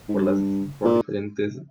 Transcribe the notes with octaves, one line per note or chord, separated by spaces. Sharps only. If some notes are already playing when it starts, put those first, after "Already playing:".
G#2
G2
A#2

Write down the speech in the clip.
por las, por diferentes